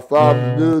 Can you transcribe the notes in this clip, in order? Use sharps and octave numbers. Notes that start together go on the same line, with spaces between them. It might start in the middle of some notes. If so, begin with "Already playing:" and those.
B2